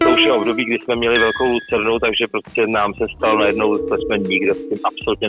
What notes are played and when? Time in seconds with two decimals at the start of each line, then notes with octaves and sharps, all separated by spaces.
0.01 E4
1.16 G#6
3.20 C#4 D#4 E4 A4 A#4